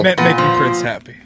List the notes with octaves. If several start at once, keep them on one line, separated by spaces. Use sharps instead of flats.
A#2 B3
F3